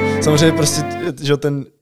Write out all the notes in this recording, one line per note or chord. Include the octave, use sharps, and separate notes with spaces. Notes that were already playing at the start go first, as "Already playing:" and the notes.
Already playing: G2 D3 A3 C4 A4
E4
F4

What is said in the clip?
Samozřejmě prostě, že ten